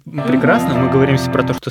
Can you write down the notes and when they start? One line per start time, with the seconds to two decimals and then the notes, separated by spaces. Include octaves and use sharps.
0.18 C3 D5 E5
0.37 F3
0.46 D#5 F5
0.56 F2
0.74 C3 D5 E5
0.94 C3
1.14 C3
1.32 C3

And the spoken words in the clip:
э, прекрасно. Угу. Мы говорим про то, что